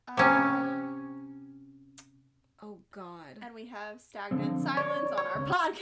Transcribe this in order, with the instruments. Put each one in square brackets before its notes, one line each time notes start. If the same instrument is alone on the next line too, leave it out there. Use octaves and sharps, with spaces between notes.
[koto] C3 C#4
[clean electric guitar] D3 F3 C4
[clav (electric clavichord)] C#5 [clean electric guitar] D5
[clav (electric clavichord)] C#5
[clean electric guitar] C#2 C#4